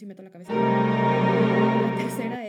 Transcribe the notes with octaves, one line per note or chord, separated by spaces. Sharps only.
C3 F#3 G3 A3 D#4 A#4